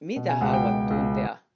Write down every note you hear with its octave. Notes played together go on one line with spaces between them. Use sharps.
B2
G#5
C#2 F#5
G5
C#2
C#2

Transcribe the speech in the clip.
Mitä haluat tuntea